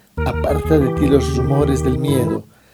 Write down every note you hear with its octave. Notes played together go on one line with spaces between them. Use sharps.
D#2 A#4
D#2
D#2 G#4
D#2
E3 G4
D#2
D#2
C#3
D#3
D#2
D#3
D#3
G2 E4
E3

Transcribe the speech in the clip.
Aparta de ti los rumores del miedo.